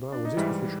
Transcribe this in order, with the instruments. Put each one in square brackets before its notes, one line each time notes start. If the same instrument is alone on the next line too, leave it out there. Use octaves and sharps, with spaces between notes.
[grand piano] D4
D#4
[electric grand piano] G#2 E3 G3 [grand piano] E4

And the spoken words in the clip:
да, вот здесь кусочек,